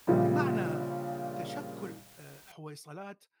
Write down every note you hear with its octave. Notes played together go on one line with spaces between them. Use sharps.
A#1 A#2 C#3 G3